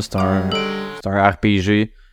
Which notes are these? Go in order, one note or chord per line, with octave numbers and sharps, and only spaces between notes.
F#2 C#3 G3 F5 D6
D3 F#3 G#3 A4 D7